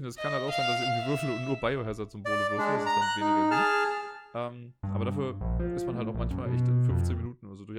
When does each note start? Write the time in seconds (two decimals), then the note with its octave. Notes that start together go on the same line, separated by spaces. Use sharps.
0.18 D#5
0.50 F5
0.99 E5
2.25 D5
2.58 G#3 D4
2.86 A#5
3.02 F#6
3.21 D#4
3.51 G#4 A5 F6
4.83 G2
5.41 A#1
5.60 F3
5.93 A2
6.14 A#1
6.31 F#2
6.46 B2
6.90 F2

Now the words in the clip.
Und es kann halt auch sein, dass ich irgendwie würfle und nur Biohazard-Symbole würfle. Das ist dann weniger gut. Ähm, aber dafür ist man halt auch manchmal echt in 15 Minuten oder so durch.